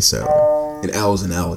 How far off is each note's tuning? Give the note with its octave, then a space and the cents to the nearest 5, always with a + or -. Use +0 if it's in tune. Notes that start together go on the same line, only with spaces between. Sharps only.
D3 +45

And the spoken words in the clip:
So an L is an L.